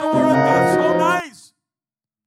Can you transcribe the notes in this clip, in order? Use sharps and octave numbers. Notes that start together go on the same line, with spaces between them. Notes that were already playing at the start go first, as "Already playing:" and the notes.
Already playing: D#4
C3
C#3 A#4 D#5 F#5
F3
F#3 D#4
F3